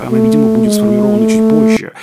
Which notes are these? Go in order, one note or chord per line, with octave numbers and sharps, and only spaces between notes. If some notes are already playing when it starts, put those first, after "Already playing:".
A3
G#3
A3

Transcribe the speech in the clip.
Она, видимо, будет сформирована чуть позже.